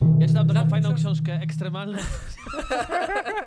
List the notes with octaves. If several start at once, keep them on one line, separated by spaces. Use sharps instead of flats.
B2 D#3 E3